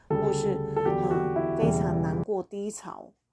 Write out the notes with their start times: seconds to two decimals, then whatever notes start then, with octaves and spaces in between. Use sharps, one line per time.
0.10 D2 C#3 G3 A4
0.76 A4
0.85 E2 D3 F#3 G4
1.11 F#4
1.36 E4
1.60 E1 E2 C#3 E3 G3